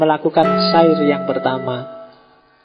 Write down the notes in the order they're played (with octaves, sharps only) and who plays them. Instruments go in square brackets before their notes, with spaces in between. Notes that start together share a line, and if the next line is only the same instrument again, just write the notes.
[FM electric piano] F#3 G#4 B6 [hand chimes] E5 E6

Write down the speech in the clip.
melakukan sair yang pertama.